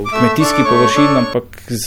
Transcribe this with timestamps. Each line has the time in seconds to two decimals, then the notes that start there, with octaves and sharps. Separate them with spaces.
0.05 D6
0.12 A3 E5 E6
0.40 D4 A4 C#6
0.53 D6
0.64 A3 C#5 C#6
0.95 D4 A4